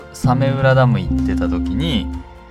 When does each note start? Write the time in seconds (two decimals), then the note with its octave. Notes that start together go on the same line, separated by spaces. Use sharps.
0.24 B2 D#3 B3
0.62 C3
1.07 C#2 C4